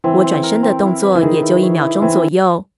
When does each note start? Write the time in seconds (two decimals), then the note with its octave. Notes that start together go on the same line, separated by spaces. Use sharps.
0.04 E3 C4
0.24 C4
0.43 A#4
0.63 C4
0.83 E4
1.03 B4
1.15 E3
1.23 D#3 G#4
1.42 E4
1.63 C#5
1.82 E4
2.02 E3 C4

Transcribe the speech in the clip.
我转身的动作也就一秒钟左右。